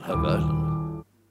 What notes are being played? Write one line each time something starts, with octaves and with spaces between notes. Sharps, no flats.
D#1 E4 D6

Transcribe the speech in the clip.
här världen.